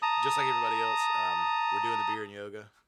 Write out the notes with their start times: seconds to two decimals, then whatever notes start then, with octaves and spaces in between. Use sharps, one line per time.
0.02 A5 A#5 D#6